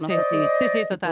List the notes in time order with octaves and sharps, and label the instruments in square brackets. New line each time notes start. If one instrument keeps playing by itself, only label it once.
[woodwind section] C5 D5 D#5